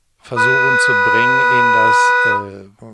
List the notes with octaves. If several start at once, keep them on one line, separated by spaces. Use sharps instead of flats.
B4 D#6